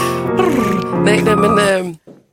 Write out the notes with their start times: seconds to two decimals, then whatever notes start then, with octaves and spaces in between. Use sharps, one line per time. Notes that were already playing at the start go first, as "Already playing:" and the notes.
Already playing: F2 C3 F3 A#3 C#6 D6
0.25 B2 F#3 A#3
0.59 D6
0.93 F2 C#3 F3
1.27 D#6
1.38 D6
1.49 D#6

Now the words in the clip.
nej, nej, men eh,